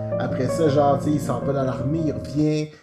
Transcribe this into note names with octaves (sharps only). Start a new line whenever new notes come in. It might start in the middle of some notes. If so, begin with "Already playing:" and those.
Already playing: A2 D#5
F3 D5
A1 D5
A#3 C#5
A2 C5
F3
A1
A#3
E2 C5
B2 C#5
F1 D5
F1 D#5
E2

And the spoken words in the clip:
Après ça, genre, tu sais, il s'en va dans l'armée, il revient.